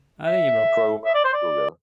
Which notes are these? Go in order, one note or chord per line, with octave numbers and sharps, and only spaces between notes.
E5
E5
D5
C5
D5